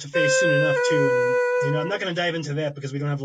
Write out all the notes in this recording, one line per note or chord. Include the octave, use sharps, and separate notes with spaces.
C5
B4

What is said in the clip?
to face soon enough too. And you know, I'm not going to dive into that because we don't have a